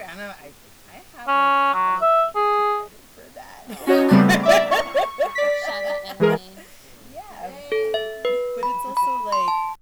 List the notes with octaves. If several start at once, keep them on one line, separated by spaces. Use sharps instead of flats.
C#4
F#3
E5
G#4
C#4 F#4 C#5 D#5
C#3 G3 A3 B3 C4
D5 E5 D6
C#6
D5 B6
E3 G#3 G#4 A#4
A4
E5
B4
B5
B5
C6
A5